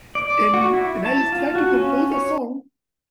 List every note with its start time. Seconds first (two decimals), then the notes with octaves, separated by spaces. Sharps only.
0.15 D5
0.54 F#4
0.73 E4
1.06 A5
1.32 F4
1.55 F#4
1.73 C#4
2.12 C#5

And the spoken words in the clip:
And and I start to compose a song